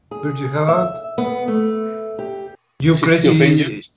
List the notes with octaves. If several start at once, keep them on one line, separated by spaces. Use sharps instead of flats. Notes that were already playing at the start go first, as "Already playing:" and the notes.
G#4
E5
B3
A3
G4